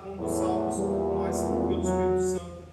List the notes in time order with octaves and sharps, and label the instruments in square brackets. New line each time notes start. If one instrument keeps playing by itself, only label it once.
[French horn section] E2 A2
[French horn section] E2 A#2 [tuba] G3
[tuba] G#1
F#3